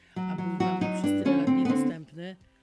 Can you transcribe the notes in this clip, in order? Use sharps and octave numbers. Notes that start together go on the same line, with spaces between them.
F#3
F#3
F#3 F#4
F#3 D#4
G2 D4
D3 C#4
D3 C4
B3
D3 C4